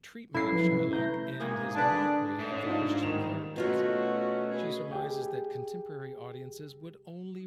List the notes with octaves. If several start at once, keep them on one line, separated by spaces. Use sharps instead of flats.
G3 C#4 E4 A4 C7
F3 F#3 B4
C3 C#4
A3 A#5 G6
G#2 C3 A#3 G#4
D3 D4 B4 A5
G#2 A3
C#4
D4 D#4 F4
D#3 E7 F7
G3
B2 A3 C#4 F4 F#4 A#4
G#4 B4
G4 G#4 G5